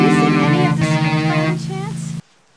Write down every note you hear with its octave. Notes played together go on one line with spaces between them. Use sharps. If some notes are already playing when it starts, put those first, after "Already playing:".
Already playing: D3 E3 G#3 B3 D#4 G4
C#3 E3 A3
D#3